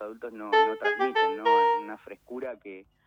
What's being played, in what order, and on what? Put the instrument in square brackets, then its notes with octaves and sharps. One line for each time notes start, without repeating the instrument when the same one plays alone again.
[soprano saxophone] A4
G#4
G4
A4
A#4